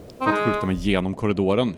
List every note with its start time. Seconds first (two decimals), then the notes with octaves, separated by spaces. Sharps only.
0.21 C4
0.26 D#4
0.32 G#3